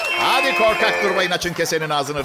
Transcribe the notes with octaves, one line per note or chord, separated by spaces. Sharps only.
F4 C#7 G7
F2 A6 D7 D#7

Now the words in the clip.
Hadi korkak durmayın açın kesenin ağzını.